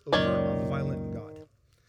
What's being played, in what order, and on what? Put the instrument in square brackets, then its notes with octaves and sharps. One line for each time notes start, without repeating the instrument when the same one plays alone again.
[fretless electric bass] C#2 F#2 A#2 [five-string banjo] D#3 C#5 D5